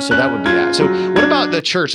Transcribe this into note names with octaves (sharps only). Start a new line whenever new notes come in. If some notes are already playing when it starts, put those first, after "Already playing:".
Already playing: C#4 F6
C#4 F#6
F4 G#6
F#3
D4 G#6